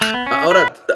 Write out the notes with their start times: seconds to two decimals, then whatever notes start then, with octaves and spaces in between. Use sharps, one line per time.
0.01 A3
0.14 B3
0.26 C#4
0.51 B4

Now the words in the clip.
Ahora,